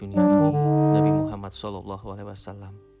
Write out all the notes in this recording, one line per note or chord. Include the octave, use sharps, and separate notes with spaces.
F#3 D4
G3
D#3
D3
D#4